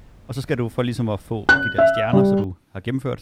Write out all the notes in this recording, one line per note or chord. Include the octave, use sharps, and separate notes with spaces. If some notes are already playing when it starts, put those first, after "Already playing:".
F#6
E5
G3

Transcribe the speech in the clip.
og så skal du for ligesom at få de der stjerner, så du har gennemført,